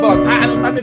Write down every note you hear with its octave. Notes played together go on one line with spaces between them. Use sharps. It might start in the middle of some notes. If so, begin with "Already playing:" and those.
Already playing: D4
B2
B2
B2
B2